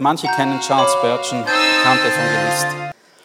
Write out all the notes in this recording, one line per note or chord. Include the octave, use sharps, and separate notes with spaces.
F#4 F5 F#5 A#5 G6
C#5 B5 D6
C4 D#4 A5 C6 D#6 E6 G6
D3 F4 F5 D#6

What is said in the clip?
Manche kennen Charles Spurgeon, bekannter Evangelist.